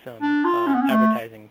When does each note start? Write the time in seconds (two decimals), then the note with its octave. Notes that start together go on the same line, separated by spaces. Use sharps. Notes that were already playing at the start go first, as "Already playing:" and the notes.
0.22 D4
0.45 F4
0.67 C#4
0.74 B3
0.82 C#4
0.90 A3